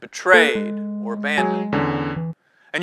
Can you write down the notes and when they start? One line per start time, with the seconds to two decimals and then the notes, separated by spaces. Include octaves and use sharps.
0.34 A#3 A4 F#6
0.55 G#3
1.38 F#3 G#4 G#5
1.72 E2 D3 C#4
2.17 E3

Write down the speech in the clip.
betrayed, or abandoned. And